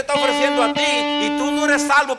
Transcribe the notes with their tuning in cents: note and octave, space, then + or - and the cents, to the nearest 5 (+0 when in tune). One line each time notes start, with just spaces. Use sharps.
D4 -25
D4 -5